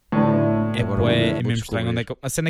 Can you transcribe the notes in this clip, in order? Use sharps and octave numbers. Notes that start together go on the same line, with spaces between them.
A2 D3 A3 E4
A2
D3 A3 E4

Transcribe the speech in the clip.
É, Agora vou bué, ver, é vou mesmo estranho onde é que ele- A cena